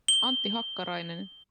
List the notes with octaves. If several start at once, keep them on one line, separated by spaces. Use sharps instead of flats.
G7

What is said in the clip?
Antti Hakkarainen,